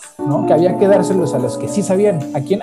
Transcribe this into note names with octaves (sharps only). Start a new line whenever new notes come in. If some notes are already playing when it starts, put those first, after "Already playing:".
D4 F#4
B2
F4
B2
A3
D4
G#4
B2
B2 B4
A3
C#5
D4
B2 D5
B2
A3
D4
B2